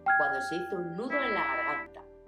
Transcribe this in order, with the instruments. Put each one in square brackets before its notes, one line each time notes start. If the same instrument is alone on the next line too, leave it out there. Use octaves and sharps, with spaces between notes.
[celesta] G5 F6 G#6
[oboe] E4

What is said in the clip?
cuando se hizo un nudo en la garganta.